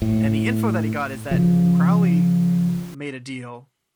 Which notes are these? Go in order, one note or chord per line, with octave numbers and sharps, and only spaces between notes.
A2
C#3 F3